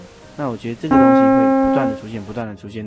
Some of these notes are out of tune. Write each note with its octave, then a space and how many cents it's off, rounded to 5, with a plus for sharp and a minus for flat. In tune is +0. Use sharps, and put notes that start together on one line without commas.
C4 +40